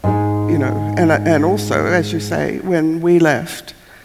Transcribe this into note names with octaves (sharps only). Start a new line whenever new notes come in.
G#2 G#3 D#4